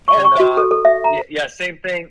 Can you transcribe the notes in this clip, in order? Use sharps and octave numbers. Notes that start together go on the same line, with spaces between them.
C#6
C#6
F#4
A4
A4
E5
A#5